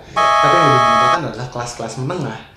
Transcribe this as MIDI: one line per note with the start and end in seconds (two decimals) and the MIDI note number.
0.17 1.14 75
0.17 1.14 76
0.17 1.14 80
0.17 1.14 85